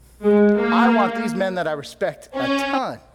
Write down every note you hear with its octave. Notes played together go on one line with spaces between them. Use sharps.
G#3
A#3
C#4